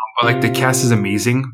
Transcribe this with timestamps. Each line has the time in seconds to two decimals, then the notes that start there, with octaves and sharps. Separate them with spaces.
0.23 C3 F4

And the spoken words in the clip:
but like the cast is amazing.